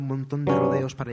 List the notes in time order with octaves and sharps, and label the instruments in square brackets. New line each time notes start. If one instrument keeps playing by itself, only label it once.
[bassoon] G2 [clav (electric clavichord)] F#3 C#4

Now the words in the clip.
un montón de rodeos para